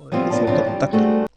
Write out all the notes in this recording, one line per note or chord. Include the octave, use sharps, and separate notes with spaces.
F3 G3 B3 C4 D4 F4
D#2 F3 D4 B4 D#5 A5
C#3 E3 F3 C4 D4 F4
G3
G3 A3 D4 F#4 G#4 C5